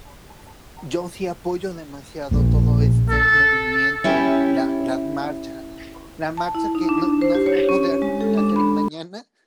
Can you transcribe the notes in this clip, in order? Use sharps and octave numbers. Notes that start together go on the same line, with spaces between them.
A#1 A#2
A4
C#4 E4 G4
A5
E4
D#4
D4
C5
G4
C#5
C#4
G#3
A4
D4
B5